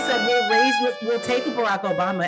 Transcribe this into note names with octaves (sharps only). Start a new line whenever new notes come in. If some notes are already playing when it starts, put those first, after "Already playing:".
Already playing: A2 E3 A3 D4 F#5
G#5
D5
B2 F#3 A3
C#5